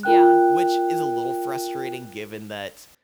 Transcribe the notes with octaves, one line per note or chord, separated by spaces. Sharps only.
F4 A#4 G5 F#6